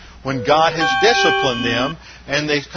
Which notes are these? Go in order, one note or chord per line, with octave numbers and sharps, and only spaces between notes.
B4
G5 C#6 G6 G7
G4 D#7 F#7
C4